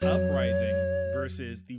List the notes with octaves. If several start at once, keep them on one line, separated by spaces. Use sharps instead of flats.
F2 F#3 C#5